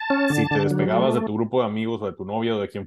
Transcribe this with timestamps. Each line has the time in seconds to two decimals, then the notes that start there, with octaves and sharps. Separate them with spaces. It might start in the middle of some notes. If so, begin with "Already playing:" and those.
Already playing: A5
0.10 C#4
0.30 D3
0.51 D3
0.71 F#3
0.92 A3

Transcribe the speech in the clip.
si te despegabas de tu grupo de amigos o de tu novia o de quien